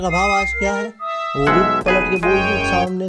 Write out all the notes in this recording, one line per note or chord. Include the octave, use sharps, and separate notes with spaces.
D#6 C7
A#4
E5 D#6
B1 G#3 F#5 E6
B1 G#4 B4 D#7
F#2 G#3 C#5 G5 D#7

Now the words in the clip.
का भाव आज क्या है? वो भी पलट के बोल दे सामने